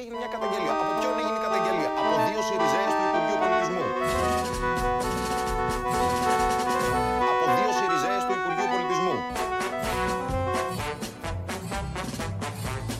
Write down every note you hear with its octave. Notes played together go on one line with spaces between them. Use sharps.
A3 B5
G4 C6
C6
D#4 D#6
A3
A3
G4
D#4
B5
A3
A5
A3
B5
G4 B5
D#4 A5
A3 G5
F#4 F#5
F#5
E5
B3
C5
F#4
E5
C5
B3 D#5
B4
F#4
B4
B3
B4
F#4 A4
B3
F#4
B3 B4
A4
B4
F#4
A4
B3
F#4 B4
C5
B4
B3 A4
F#4 B4
B3 C5
A5
F#4
E6
B3
E6
F#4 F#5
G5
B3 A5
B5
F#4
C6
B3 B5
F#4
F#5
B3
E5
A4
F#4 B4
C4
C5
F#4